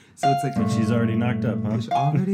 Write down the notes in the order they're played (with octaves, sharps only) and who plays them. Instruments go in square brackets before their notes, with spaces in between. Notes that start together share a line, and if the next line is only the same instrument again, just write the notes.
[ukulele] F5
[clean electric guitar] G2 A#2 A3
[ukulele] F5 G#5